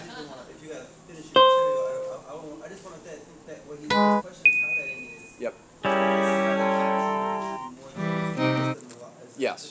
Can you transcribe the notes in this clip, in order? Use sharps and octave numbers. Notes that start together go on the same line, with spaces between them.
C5
G#3 B4
D#7
G3 C#4 E4 G4 G#4 A#4
A4 G5 A#5 C6
E3 G3
C3 C4 D#4